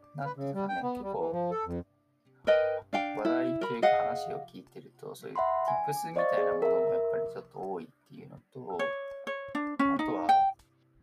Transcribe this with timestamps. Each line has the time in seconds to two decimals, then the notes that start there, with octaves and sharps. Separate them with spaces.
0.25 B4
0.36 C#3
0.54 G3
0.69 G5
0.83 B3
1.02 G3
1.18 E3
1.31 F3
1.51 A4
1.65 F2
2.47 A#4 B4 D#5 G5
2.93 D4 F5 G5
3.25 E4
3.61 A#4 B5
3.82 G#4 D#5 F5 F#5
5.36 E5 F#5 B5 C6
5.68 G#5
6.16 C5 D5 D#5 F5 C#6 A6
6.38 G#4
6.62 A#4 E5
8.79 C#5
9.27 C#5
9.55 D4
9.79 C#4
9.99 D#4
10.29 G5